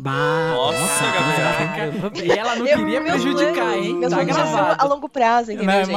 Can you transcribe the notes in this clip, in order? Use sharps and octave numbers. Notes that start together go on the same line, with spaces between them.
B4
E5
D#4
F3
A#5